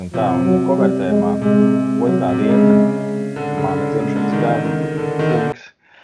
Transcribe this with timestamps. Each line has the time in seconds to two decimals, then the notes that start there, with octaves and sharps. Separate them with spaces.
0.13 C3 F3
0.45 F#3
0.77 G3
1.09 G#3
1.41 C3 G#3
2.07 C3 F#3
2.28 C3
2.39 G#3
2.50 C#3
3.36 D3
3.58 C#3
3.68 D3
4.00 C#3 G#3
4.16 D3
4.32 D#3
4.49 D#3
4.65 D#3
4.97 D3
5.19 D#3
5.30 D3